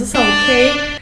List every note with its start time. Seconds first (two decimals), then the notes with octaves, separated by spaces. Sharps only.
0.15 D4